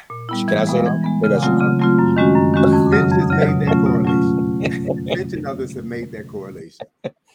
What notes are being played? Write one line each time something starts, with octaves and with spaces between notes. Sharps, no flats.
A#2
G3 B3 E4
E3
G#3 B3
E3
G#3 B3
C#3
F#3 A3 C4 F4
C#3
F#3 A3 C4 F4
F#2
D#3 G#3 C#4 F#4
F#2
D#3 G#3 C#4 F#4
F2
C#3 F#3
F2
C#3 F#3
B2
F#3 A3 C#4 F4
B2
F#3 A3 C#4 F4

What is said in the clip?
can I say uh, that? Maybe I should. Uh, Finch has made that correlation. Finch and others have made that correlation.